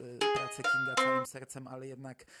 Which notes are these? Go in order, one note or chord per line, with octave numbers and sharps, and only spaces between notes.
G#4
D#5
F5
C4